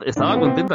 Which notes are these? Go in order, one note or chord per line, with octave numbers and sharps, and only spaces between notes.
A2 D4
C4
B3
C4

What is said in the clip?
estaba contento